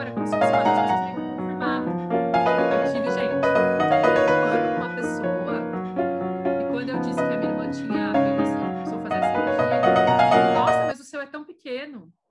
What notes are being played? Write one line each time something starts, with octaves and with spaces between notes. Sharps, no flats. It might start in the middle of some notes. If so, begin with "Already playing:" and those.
Already playing: A#2
G#3 D#4
D#5
A#2 C#5 F5
F5 G#5
G#3 D#4 F#5 A#5
F5 G#5
F#3 F#5 A#5
B3 D#4
F#3
B3 D#4
F3
A#3 C#4 F4
F3 F5 G#5
B4 D#5
A#3 C#4 F4 C#5
C#5
C#3 C#5
C#5
F#3 A#3 B4
C#5
C#3 C#5
B4 D#5
F#3 A#3 B4 D#5
D#3 D#5 F#5
C#5 F5
A#3 F4 B4 D#5
C#5
D#3 B4
A#3 F4
F3
A#3 D#4
F3 C#5
A#3 D#4
F#3
C#4 F4
F#3
C#4 F4
C#3
F3 B3 D#4
C#3 B4 D#5
F3 B3 D#4
C#3
G#3 D#4
C#3 C#5 F5
G#3 D#4
F#3
A#3 D#4
F#3 D#5 F#5
F5 G#5
A#3 D#4 B4
C#5
B2 B4 D#5
C#5 F5
F#3 A#3 C#4 F4 D#5 F#5
D#5 F#5
B2 F#5 A#5
F5 G#5
F#3 A#3 C#4 F4 D#5 F#5
A#2 F#5 A#5
D#5 F#5